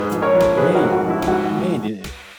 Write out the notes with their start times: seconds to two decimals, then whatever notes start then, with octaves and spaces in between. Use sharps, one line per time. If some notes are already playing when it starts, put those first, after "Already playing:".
Already playing: G#2 G#4 B4
0.11 A#1
0.22 A#4 C#5
0.34 A#1
0.57 D#3 G#4 B4
0.75 F#4 A#4
0.81 G#2
0.92 F#4
1.04 A#1
1.10 E4
1.27 G#2 F#4
1.51 G#1